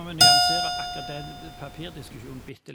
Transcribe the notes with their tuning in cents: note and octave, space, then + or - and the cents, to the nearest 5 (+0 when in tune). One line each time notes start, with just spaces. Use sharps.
F5 +40